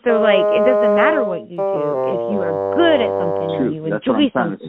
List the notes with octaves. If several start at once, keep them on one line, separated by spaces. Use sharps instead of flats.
G#3
G3
D3
C3
A#2
G2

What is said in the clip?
So like, it doesn't matter what you do if you are good at something True. and you That's enjoy what I'm trying something.